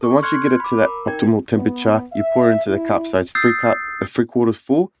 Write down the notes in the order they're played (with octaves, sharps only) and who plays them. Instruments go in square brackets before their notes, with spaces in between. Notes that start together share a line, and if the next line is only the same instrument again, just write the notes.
[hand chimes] A4 C#6
C6 F6 F#6 G#6 C#7
B5 D6
A#4
D#4 A#4 G5 G#6
[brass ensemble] B3
E5
E4
[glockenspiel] D#6 E6 G6 A6 C7